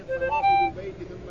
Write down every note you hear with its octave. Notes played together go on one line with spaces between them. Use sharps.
C5
C5
A5
G5